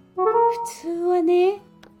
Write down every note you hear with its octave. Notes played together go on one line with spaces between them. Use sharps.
F#4
A4
A#4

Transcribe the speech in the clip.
普通はね